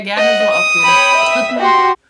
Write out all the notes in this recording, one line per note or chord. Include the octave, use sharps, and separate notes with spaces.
D#5 F#5
D#6
C#5 G5 B5
E5
F#4 G4 C6